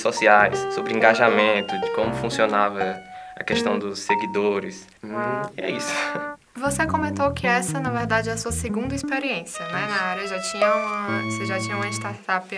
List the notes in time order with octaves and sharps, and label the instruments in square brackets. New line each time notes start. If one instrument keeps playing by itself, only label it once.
[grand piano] A#5
F1
G4
A#3
F6
A#3
C6
F7
G5
A#4
C2
C#4
[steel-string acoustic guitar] F#5
A#3
[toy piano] A#5
[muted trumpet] G#3
D4
[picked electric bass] C2
F#2
G2
E1
F#3
D#3
A#2
A1
E2
G#3
D1
D4
[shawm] D#5
E5
[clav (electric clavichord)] D#5 [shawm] D6
[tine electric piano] A2 [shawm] C#6